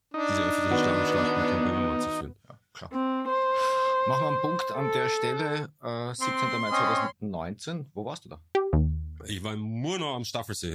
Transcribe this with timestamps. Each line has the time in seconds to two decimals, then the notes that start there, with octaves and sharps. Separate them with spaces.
0.14 D4 D#4
0.70 D#3 B3 F#4 B4
2.92 C4
3.29 C5
4.77 A4
6.21 C4 C6
6.71 C4 C#4 C#5 D#5
8.55 G4
8.73 D#2